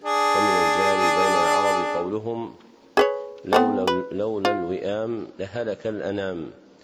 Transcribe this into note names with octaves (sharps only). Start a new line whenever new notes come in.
D4 G#4
G#4 B4 C#5
B3 C4 A4
B4
F4